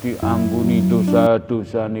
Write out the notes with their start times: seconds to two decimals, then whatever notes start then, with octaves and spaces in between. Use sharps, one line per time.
0.23 F#2 E4
0.64 F#3
1.08 D4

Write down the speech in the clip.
diampuni dosa-dosa